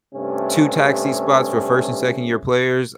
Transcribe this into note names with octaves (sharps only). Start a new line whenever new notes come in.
G2 C3 A3 C#4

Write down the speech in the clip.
two taxi spots for first and second year players.